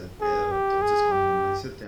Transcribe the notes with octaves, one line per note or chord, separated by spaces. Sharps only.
G#4
G4
G#4
G4